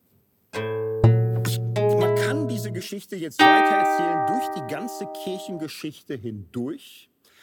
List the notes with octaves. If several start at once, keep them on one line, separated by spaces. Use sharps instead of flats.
A2 C5 G#5
A#2 F#3
G#3
E4
D#4 G4